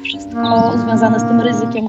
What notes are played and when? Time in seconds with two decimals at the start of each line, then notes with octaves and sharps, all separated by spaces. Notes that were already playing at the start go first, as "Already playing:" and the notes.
Already playing: F#2
0.13 G2
0.28 A#3
0.43 A2
0.72 A#2
0.95 C3
1.06 C3
1.17 D3
1.39 D#3
1.51 D3
1.60 C3